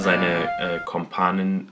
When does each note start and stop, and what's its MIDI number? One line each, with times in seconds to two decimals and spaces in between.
0.01 0.44 46
0.01 0.44 55
0.01 0.44 56
0.01 0.44 58
0.01 0.44 62
0.45 0.83 77